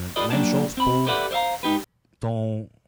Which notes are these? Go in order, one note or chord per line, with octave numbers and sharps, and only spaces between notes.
F4 G4 A4 B4 D5 D#5
F#3 G3 A#3 D4 D5 A5
C4 B5
G4 A4 B4 D5 E5 F#5
C5 D5 E5 F5 A#5
G#2 D#4 G4 B4